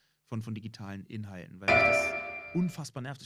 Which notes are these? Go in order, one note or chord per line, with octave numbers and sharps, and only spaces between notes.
D5 E5 F5 D7